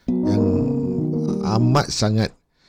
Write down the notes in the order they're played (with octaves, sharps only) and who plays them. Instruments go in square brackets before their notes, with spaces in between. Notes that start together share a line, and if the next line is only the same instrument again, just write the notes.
[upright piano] F#3 [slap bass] B3
[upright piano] D#4
A#3
C#3
A#3
F#3
D#3
A#3
G3
F#3
D#4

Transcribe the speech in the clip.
yang amat sangat